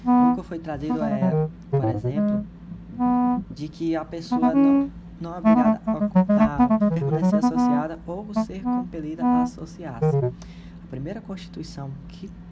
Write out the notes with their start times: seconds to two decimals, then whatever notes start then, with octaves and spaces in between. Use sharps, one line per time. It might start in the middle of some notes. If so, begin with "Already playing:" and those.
0.06 B3
0.89 B3
1.01 A3
1.10 G#3
1.21 F#3
1.31 D#3
1.73 C#3
1.83 A2
1.93 G#2
2.04 B2
2.14 G#3
2.97 B3
4.31 B3
4.42 B3
4.53 C#4
5.45 A3
5.55 B3
5.64 A3
5.87 A3
6.00 G#3
6.15 F#3
6.29 G#3
6.39 A3
6.59 B3
6.70 A3
6.81 G#3
6.90 E3
7.01 C#3
7.11 D#3
7.22 F#3
7.32 G#3
7.42 B3
7.53 B3
8.36 A3
8.63 B3
9.19 B3
10.02 D#3
10.12 C#3
10.21 B2